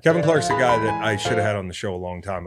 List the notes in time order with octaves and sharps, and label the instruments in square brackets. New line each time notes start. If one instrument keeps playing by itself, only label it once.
[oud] D3
E3
F3
[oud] E3 G#3 [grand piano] B5
[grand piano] B5
G#5
[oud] F3 A3 [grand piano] F5